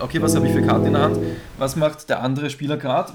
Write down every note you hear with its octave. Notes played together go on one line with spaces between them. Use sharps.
G#2 B2 E3